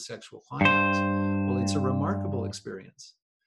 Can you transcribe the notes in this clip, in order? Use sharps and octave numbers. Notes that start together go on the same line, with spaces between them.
G2 C5